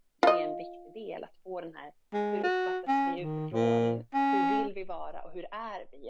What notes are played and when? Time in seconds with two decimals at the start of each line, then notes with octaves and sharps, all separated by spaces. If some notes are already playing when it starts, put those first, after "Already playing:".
0.23 F4 D#5
2.14 G#3
2.43 F#4
2.88 C#4
3.21 D#3
3.53 A#2
4.14 C#4